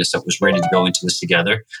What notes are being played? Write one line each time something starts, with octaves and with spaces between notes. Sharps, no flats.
C5
D5
F#5
E5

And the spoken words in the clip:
us that was ready to go into this together.